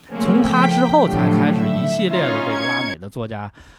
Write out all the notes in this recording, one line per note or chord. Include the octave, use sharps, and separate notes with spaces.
C#3 F3 A3 A#3 C4 C#4
F3 G5 B6
A2 D3 F3 F#3 A3 G4
E5
C#4 D#4 F4
G#6 C#7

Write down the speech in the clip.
从他之后才开始一系列的这个拉美的作家。